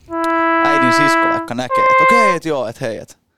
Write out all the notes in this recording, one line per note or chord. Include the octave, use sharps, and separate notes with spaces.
E4
C5